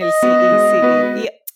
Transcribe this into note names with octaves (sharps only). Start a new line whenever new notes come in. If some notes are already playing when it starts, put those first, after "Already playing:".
Already playing: D#5
B3 F#4 B4
G#3
B3 F#4 B4